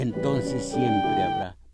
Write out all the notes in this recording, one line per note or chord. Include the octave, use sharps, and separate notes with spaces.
A2 E3 G3 B4
C#3 G3 C#4
C#3 G3 D4 A4 G5
D3 A3 E4 G4